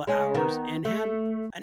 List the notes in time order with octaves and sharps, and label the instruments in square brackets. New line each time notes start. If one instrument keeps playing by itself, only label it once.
[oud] G#3 C#4 G#4
D#3 B3
A3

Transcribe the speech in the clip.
of hours and had an